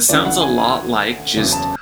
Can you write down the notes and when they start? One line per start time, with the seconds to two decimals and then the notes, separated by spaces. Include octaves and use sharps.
0.09 D2 C#3 E3 D5
0.25 F#5
0.41 G#5
0.58 G#5
1.37 F#1 E2 C#3 F#3
1.52 A5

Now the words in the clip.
Sounds a lot like just